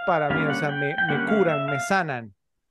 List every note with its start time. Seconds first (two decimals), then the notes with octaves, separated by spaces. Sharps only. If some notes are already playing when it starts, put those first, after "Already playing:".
Already playing: F5
0.30 D3 G3 A#3 C#4 F5
0.50 F#5
0.69 G5
0.98 G5
1.09 D3 G3 A#3 C#4 F#5
1.28 F5
1.49 E5
1.68 F5